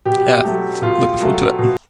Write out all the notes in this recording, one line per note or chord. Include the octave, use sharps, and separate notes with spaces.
B2 G4
F#3 A3
B2 F4
F#3 A3
B2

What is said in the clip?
Yeah, looking forward to it.